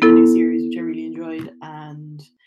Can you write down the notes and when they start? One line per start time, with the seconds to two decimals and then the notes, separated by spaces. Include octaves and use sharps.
0.02 B3 E4 A4